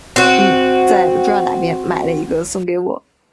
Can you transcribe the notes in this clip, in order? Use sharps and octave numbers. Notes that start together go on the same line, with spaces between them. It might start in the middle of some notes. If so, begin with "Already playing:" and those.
C4 F#4